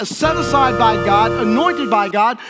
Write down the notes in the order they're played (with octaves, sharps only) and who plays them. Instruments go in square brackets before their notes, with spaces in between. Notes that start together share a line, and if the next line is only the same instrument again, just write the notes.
[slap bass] E1 F#2 C3 [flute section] F4 A#4 [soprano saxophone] D5 [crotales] D#6 F6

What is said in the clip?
set aside by God, anointed by God